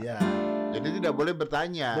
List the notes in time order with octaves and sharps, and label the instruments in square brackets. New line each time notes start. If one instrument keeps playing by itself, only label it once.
[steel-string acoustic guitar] G3 A3 D4 F4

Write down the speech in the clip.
Iya. Jadi tidak boleh bertanya.